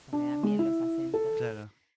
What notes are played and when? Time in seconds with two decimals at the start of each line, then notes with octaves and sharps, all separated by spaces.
0.13 D4
0.43 G#3
0.59 E4
1.14 A4